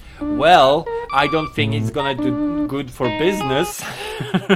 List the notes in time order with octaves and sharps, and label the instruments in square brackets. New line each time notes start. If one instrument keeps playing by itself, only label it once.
[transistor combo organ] D4
F#5
A#4
D6
A2
A#5
D4
[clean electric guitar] D#4
G#4